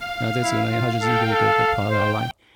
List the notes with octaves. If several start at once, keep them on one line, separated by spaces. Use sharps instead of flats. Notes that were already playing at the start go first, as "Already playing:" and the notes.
Already playing: F5
E4
F4 F5
A4 G5
A4 F5
F5
C5 G5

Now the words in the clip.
那这个子公司单位它就是一个一个的 product line，